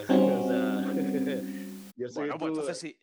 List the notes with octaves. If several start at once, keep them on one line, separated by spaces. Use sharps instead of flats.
G3 C4 C#4 D#4 F#4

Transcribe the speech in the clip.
O sea, yo sé Bueno, que pues entonces sí.